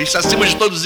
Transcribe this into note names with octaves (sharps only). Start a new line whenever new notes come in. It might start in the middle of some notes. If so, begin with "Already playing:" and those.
Already playing: C5
D#2 D#3 G3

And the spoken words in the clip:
ele está acima de todos